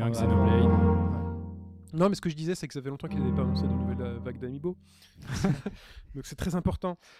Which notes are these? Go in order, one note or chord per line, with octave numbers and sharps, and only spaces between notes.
F2 D#3 G3 A#3
F2 D#3 G3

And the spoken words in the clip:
un Xenoblade. encore. euh, Ouais. Non, mais ce que je disais, c'est que ça fait longtemps qu'ils n'avaient pas annoncé de nouvelles euh, vagues d'Amiibo. Donc c'est très important.